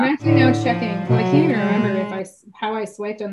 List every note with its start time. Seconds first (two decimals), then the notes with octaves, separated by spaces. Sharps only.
0.22 A2 D3
0.66 F3
1.09 B2 F#3
1.32 C#3
1.54 G#3
1.68 F#3
1.83 B2